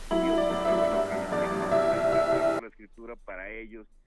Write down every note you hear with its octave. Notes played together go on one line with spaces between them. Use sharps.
F#3 E4
F#3
D5
F#2
E5
F#3
G2
G2
A1 D5
G2
C2 E5
C2
C2 E5
C2